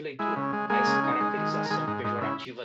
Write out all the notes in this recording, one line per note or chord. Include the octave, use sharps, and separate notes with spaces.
G#3 E4
C#3
G#3
G#3 A#3 G#4
C#3
D#4
G#3
D#3
G#3
A#4
D#3 G#3 G#4
G#2 D#4
G#2 D#4
C#3 E4